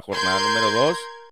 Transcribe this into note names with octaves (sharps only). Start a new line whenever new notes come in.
A#4 C6 G6 G#6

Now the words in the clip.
jornada número 2.